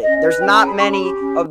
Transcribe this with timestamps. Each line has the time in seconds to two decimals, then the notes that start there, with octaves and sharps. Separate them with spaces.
0.03 C#4 D#5
0.23 B4
0.41 C#4 G5
0.54 A#5
0.60 G#4
0.66 B5
0.79 C#4 C#6
0.92 B5
0.98 G4
1.18 C#4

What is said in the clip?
it. There's not many of